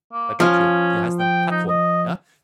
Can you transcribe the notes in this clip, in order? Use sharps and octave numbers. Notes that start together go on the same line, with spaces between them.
A#3
F3 C#4 F4
G5
D#4
D#5